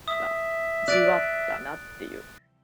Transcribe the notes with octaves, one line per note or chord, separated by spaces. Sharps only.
E5 D#6
D5 F#6 A6 D7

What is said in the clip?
たじわったなっていう、